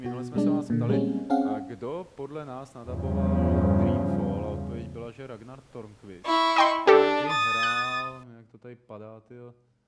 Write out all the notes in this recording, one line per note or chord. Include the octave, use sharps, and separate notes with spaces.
B2 F#4
B2 G3 G#3 D4
A#2 D3
G3 G#3 A#3 C4 C#4
C4 C#4 G#4 F5 F#5
E2 G2 C#3 F3
E4 C#6
D#5 G5 C6
D4 G4 A4
D#6 A6
F#6